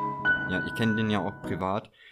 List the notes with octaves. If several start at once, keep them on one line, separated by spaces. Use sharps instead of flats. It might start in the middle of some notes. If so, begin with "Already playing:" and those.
Already playing: C#3 G#3 D#4 B5
F#6
D#3 F#3 B3 D#4